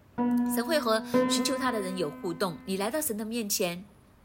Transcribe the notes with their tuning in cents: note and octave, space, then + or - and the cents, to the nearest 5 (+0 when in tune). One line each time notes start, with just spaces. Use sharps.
B3 -25
C4 -45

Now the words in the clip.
神会和寻求他的人有互动。你来到神的面前，